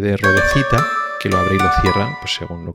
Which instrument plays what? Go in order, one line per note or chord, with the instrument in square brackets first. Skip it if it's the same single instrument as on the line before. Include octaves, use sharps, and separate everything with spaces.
[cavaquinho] C#5 [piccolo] G6
[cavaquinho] D5
C#5
[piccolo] D6
[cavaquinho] D5 [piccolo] E6
[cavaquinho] D5 [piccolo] D6
[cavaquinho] F#5
B5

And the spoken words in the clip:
de ruedecita que lo abre y lo cierra pues según lo